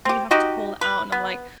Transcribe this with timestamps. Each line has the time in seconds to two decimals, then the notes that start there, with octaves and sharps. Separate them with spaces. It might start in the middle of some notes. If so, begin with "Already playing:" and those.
0.05 C4 G4
0.31 D#4 F#4 G4 D#5
0.81 B4
1.12 B3